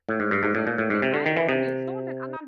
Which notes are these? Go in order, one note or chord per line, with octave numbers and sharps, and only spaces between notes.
A2
G#2
G2
G#2
A2
A#2
A2
G#2
C3
D3
D#3
E3
C3